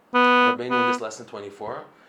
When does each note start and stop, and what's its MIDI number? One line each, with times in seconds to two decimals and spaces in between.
0.14 0.51 59
0.70 0.94 59